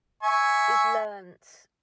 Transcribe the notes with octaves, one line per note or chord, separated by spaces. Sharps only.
E5 G#5 C#6